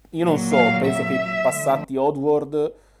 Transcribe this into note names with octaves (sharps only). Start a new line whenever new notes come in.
A#2 F#3 A#3
F5
E5
D3 F3 A3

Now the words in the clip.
io non so, penso che i passati Oddworld